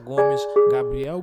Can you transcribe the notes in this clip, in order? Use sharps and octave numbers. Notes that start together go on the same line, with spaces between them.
G#4 D5 G#5
G#4